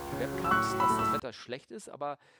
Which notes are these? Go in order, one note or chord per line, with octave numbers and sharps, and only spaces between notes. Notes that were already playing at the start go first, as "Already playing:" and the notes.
Already playing: C#2
C#3
F#3
E6
A2 C#6 F#6
F#3
B5 E6
A3
E6